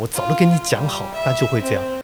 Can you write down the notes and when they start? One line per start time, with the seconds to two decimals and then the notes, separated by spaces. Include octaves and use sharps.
0.13 F4
0.69 G3
1.14 E5
1.61 C4